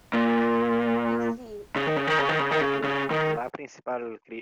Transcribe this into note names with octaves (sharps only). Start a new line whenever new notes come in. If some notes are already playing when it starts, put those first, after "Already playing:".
A#2
C#3
D#3
C#3
D#3
C#3
D#3
C#3
D#3
C#3
C#3
D#3